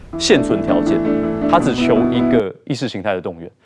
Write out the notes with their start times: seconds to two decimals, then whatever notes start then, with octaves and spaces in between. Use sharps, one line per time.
0.13 E3
0.31 A3 D4
0.49 E3
0.68 A3 D4
0.86 E3
1.05 A3 D4
1.23 E3
1.41 A3 D4
1.60 B2
1.78 B3 E4
1.96 B2
2.15 B3 E4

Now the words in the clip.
现存条件，它只求一个意识形态的动员。